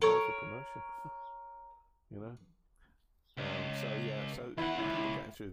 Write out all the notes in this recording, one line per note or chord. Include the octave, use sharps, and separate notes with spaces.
A4 A#4 C#5
C#2
E2 E4 F#5
C#2 C#3 E4